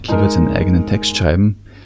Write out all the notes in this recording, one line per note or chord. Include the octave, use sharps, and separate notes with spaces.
G#3 D#4 A#4